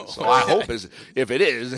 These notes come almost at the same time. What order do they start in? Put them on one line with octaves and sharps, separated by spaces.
A5 B4 D6